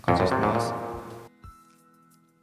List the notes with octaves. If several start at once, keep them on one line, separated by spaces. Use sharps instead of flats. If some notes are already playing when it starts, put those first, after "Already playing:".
F2
F#2
C3
G#2
A#2